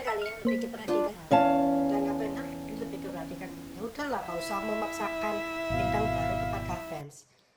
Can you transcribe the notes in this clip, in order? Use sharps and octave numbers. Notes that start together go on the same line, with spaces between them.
E5 A5 E6
F6 C#7
A#3 C5 B6
D4 F4
E2 C#4 F5 A5
E4 E5
G#1 B2 F5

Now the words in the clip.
kali ya lebih diperhatikan. Nah, line up benar lebih diperhatikan ya udahlah gak usah memaksakan bintang baru kepada fans